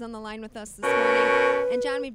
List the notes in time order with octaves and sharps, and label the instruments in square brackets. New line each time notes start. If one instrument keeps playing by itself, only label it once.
[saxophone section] B2 C#4 A#4 [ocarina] B4